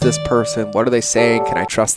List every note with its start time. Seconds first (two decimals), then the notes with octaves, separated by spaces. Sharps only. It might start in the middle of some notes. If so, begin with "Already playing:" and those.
0.02 D#3 D5
1.16 F#3 G4 A4 D5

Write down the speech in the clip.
this person? What are they saying? Can I trust